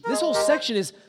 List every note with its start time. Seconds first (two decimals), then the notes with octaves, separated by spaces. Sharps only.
0.04 A#4
0.11 G#3 G#4
0.34 G4 A#4
0.50 C5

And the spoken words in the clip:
This whole section is